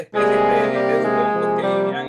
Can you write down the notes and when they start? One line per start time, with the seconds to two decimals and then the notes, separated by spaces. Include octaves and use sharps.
0.15 C3 G3 G#3 A#3 G#4
0.74 G3 G4
1.05 G#3 G#4
1.34 C3 F3 A#3
1.63 G3 G4